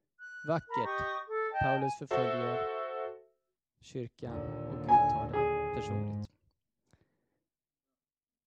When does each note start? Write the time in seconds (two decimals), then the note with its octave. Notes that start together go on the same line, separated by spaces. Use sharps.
0.20 F#6
0.69 A#4 A#5 B5
0.84 G4 D#5 C#6 D#6
1.28 A4
1.51 D#5 G5 A5
1.79 G#5
2.11 F#4 A4 C5 E5
4.24 D#2 A#2 D3
4.89 G#5
5.33 G#4
5.84 G#2